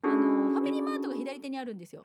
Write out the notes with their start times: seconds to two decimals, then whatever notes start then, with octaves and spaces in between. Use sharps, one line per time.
0.04 C#4 D4 E4 F#4 G#4 A4